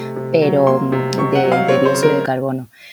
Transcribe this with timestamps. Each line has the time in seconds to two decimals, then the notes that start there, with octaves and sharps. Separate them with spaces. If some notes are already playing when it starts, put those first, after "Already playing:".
Already playing: C3 A3
0.16 C3
0.42 F#3
0.67 A#3 C6
0.92 C3
1.18 C3 C#6
1.35 F#5
1.44 F#3
1.52 F5
1.68 C4 C#5
1.86 C5
1.94 C#3
2.03 A#4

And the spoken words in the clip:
pero mm, de, dióxido de carbono,